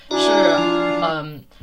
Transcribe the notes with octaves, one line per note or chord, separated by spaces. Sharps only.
D4 E4 F#4 D5 G#5 A#5
F3 F4